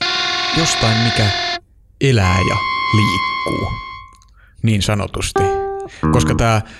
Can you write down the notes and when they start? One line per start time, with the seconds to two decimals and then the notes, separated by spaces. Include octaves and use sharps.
0.02 F4 F#4
2.23 C6 C#6
5.36 G4
6.03 D#2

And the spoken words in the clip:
jostain, mikä elää ja liikkuu, niin sanotusti. Koska tämä